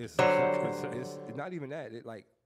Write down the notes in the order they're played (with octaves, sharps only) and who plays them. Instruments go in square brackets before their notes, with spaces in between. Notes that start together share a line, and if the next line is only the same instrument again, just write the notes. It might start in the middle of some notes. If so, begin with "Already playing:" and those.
[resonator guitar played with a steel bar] D3 F#3 G3 C5 C#5